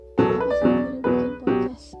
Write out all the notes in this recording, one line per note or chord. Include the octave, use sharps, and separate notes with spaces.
E2 B2 F#3 A4
A4
B4
D5
E2 B2 F#3
E2 B2 F#3 B4
B2 F#3 G4